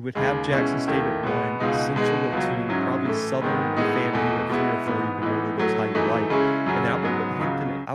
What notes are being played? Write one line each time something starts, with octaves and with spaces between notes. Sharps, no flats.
D#2 C#3 G#3
B2 G#3 C#4 E4
D#2 D#3 A3 E4
B2 G#3 B3
C#2 B2 G#3 D#4
B2 G#3 D#4
C#2 B2 F#3
G#2 F#3 C#4 E4
A2 E3 A3
G#2 D#3 G#3 B3
A2 G#3 B3 D#4
E2 B2 A3
B2 G#3 B3 E4
G#2 E3 B3
A2 E3 B3 D#4
A2 F#3 A3
F#2 E3 A3 D#4
C#3 G#3 C#4 E4
F#2 C#3 F#3 C#4
G#2 F#3 B3
C#2 C#3 F#3 C#4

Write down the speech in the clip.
would have Jackson State at one, Central at two, probably Southern and FAMU at three or four. You can order those how you like, and then I would put Hampton. At, I